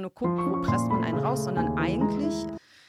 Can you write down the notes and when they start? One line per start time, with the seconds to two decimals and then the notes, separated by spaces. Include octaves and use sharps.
0.24 F3 C6
0.38 C#6
0.46 C#4
0.54 C#6
0.68 A#2 C6
0.90 A3 B5
1.13 C#3
1.34 A3
1.56 D#2 G#5
1.79 E3
2.01 G#3 A#5
2.23 E4